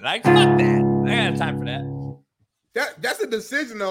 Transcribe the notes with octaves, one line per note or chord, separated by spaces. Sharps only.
C#2 G#2 F4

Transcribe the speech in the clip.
Like fuck that. I ain't got time for that. That that's a decision though.